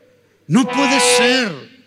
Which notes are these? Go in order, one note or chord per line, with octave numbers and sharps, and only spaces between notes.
E3 B3 C4 B4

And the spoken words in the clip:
No puede ser.